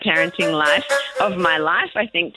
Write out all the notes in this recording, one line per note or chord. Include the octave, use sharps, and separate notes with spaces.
C#5
D5
D5
C#5
C5
C5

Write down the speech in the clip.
parenting life, of my life. I think